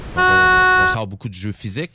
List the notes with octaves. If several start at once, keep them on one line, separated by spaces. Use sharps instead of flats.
F#4